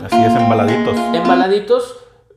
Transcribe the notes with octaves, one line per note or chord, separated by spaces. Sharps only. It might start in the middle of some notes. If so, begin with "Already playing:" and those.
A#3 F4
C4
G#3
F4
C4 F4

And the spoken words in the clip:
Así es, embaladitos. Embaladitos